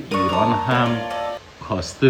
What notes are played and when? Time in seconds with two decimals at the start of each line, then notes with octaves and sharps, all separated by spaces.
0.11 D4 A#4 C#6 D#6
0.29 A5 A#5
0.71 A#3 C#5 D5
0.86 F4
1.10 A4 D5 D#5